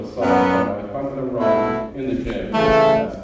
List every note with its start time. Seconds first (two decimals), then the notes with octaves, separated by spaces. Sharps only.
0.22 F#2 F#3 B3
1.38 B2 A3 E4
2.54 C#3 E3 A3